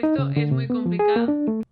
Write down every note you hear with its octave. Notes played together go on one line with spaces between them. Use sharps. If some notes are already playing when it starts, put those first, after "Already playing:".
D#4
C#3
D3
C3
B3
F3
G#4
A#3
D4
A3